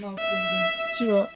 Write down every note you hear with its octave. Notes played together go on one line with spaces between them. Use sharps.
E5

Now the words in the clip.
Non, c'est vrai. tu vois.